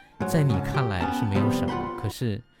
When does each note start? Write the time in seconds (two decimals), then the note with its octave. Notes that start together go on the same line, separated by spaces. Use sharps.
0.20 G#2 F#3
0.50 G#2 C#3
0.74 G4
1.01 B3 C#4 A5
1.35 C3 F3 G3 B3
1.68 F4 F#5 G5 B5 C6